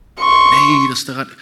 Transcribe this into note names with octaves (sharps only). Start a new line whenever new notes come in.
C6 C#6